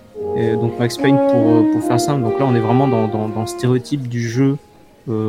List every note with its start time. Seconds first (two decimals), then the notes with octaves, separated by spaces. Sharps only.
0.15 G#2 G3 A#3 G#4
0.58 F4
0.99 C#4
1.41 D#4
1.82 G2 G3 A#3 F4
2.24 G4
3.07 F4